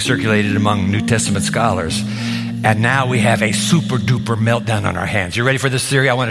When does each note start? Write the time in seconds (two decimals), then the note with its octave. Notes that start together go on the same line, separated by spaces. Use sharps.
0.05 D#3 C#4 F4
0.26 F#3 G#3 C4
0.46 F#3 A#3 C#4
0.66 F3 A#3
0.87 F3
0.97 A#3
1.07 F3
1.27 D#3 G#3 C4
1.48 D#3
1.58 A#3
1.68 F#2
1.88 A#2 G#3 C4
2.08 A#2
2.19 A#3
2.29 F#3
2.49 A#2
2.70 F3
2.90 A#2
3.10 F#3 G#3 C4
3.31 F#3
3.51 A#2
3.72 F#3
3.92 A#2